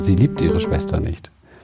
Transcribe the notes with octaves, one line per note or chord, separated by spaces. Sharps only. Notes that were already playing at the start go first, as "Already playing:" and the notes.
Already playing: G3
G3
A3
G3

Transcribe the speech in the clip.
Sie liebt ihre Schwester nicht.